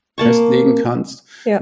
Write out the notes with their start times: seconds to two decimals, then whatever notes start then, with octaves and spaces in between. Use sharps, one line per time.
0.18 A#3 A5 C#6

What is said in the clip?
festlegen kannst, ja.